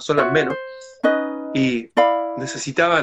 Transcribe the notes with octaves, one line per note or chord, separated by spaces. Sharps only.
F4 F#4 C#5 E5
C5
C#4 D#4 B4 D#5
E4 D5 F5 B5